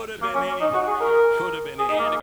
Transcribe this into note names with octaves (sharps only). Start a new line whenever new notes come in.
A#3
C#4
D#4
F#4
G#4
A#4
G#4
D#4
A#3